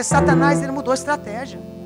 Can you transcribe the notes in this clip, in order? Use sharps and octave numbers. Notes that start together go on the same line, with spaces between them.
E2
F3
E3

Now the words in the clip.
Satanás ele mudou a estratégia.